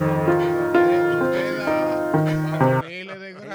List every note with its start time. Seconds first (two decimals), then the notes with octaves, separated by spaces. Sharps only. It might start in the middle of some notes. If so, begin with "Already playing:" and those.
Already playing: F2 D#3
0.28 F4
0.75 F4
1.21 C4
1.67 D#4
2.14 D#3
2.60 C3